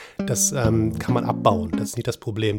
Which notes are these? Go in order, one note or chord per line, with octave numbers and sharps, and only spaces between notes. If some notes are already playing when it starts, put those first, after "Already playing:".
G3
E2 A2 D#3
A#2 F3 C#4
A3
G#3 C#4